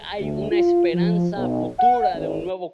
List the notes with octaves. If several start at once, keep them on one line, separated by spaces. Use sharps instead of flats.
D2
F4
F3
B1
F#5
G#1